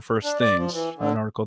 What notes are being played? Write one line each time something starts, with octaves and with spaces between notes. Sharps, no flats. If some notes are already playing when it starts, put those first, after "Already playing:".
D4
D5
F3
E3
D3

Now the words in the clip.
First Things, an article